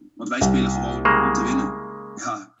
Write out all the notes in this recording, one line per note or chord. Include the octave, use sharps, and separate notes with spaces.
C2
C#3 G#3 A#3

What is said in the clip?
Want wij spelen gewoon om te winnen. Ja,